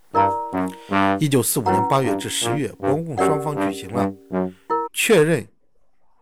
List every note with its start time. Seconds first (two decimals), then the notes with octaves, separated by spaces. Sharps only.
0.14 G2 E4 A#4 D5 A#5
0.53 F#2
0.90 G2
1.66 F#2 C#4 E4 B4 F#5 A#5
2.04 G2
2.42 A#1 A#2
2.80 G2
3.17 F#2 C#4 G4 A#4 D5 F#5
3.56 G2
3.94 G2
4.31 F#2
4.70 E4 A#4